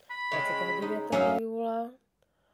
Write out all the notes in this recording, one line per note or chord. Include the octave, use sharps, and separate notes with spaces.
B5
C#3 G#3 C4
D#4
F#2 A#3 C#4 D#4 E5 F5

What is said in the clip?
29. júla.